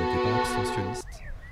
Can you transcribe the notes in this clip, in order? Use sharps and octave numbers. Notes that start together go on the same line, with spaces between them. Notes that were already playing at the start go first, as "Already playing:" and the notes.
Already playing: B3 F#4 A4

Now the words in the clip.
n'étaient pas abstentionnistes,